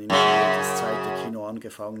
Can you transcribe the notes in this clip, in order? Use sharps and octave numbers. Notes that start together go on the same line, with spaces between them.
F#2 C#3